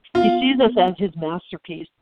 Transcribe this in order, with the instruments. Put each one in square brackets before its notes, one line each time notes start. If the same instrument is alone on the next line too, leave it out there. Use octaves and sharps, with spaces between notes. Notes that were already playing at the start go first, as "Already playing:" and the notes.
[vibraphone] B3 [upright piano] F4